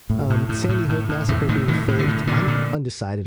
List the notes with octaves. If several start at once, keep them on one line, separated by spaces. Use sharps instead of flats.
A2
A2
A2
A2
A2
A2
E2 A2 E3
A2 D#3
A2 D#3
A2
D3
A2
A#2 D3
A#2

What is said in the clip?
Um, Sandy Hook massacre being faked. I'm undecided